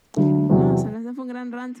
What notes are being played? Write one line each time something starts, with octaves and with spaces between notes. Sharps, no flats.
D2 D3 F#3
E2 C3 F#3